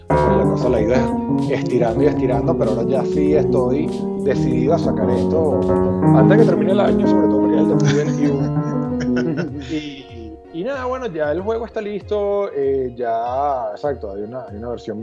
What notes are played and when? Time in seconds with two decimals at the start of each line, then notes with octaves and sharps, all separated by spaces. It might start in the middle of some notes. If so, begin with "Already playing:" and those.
0.10 D2
0.27 G3
0.44 D3
0.61 D2
0.78 D2
0.95 A#3
1.12 A#3
1.29 C#3
1.46 C#3
1.62 F3
1.79 F3
1.96 C#3
2.13 C#3
2.31 C2
2.47 B2
2.64 A3
2.81 F#3
2.98 F#3
3.15 F#3
3.32 C2
3.49 B2
3.66 A#3
3.82 G3
3.99 G3
4.16 G3
4.33 D#3
4.50 D#3
4.67 G2
4.84 A#3
5.01 F#2
5.17 F#2
5.35 F#2
5.52 F#2
5.69 F#2
5.85 F#2
6.02 D#3
6.19 G#3
6.36 B2
6.53 G#3
6.70 B2
6.87 G#3
7.04 D#4
7.21 G#3
7.38 D#4
7.55 G#3
7.72 D3
7.89 D3
8.05 B3
8.22 D3
8.39 D3
8.56 D3
8.73 B3
8.90 B3
9.07 B2